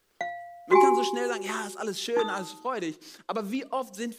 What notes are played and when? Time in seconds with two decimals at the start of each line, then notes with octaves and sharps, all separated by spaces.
0.21 F5
0.71 F#4 G4 G#5
2.17 D#4 D#6